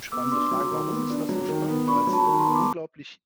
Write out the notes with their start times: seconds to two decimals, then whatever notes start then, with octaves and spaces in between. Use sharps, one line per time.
0.12 B3 D6 E6
0.32 D4 C6 D6
0.51 F#3
0.71 D#3
0.90 B3
1.10 D4
1.29 F#3
1.49 D#3
1.68 B3
1.87 D4 B5 C#6
2.07 F#3
2.13 A5 B5
2.26 D#3
2.39 A#5 C6
2.46 B3
2.55 D6